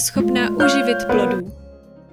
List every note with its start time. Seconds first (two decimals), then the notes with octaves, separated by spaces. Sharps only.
0.16 G#3 A3 F4
0.60 C#5 F5 F6 G6
1.09 A#3 B3 B4